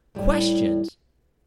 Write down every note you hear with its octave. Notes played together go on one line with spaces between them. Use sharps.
A2 G3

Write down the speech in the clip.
questions